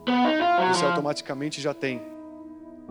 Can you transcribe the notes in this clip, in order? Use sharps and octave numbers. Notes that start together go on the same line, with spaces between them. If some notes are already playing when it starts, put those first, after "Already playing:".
B3
D#4
F4
F#3
F3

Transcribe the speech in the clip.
você automaticamente já tem